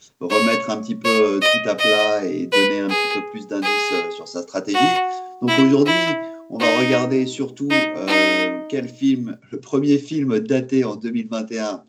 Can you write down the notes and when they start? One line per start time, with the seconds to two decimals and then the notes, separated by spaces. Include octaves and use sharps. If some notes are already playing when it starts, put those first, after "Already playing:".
0.31 C#5
1.05 C#5
1.42 D#5
1.79 D#5
2.52 B4
2.89 G#4
3.63 G#4
4.74 F#4
5.48 E4
5.86 E4
6.60 D#4
7.71 D#4
8.07 D#4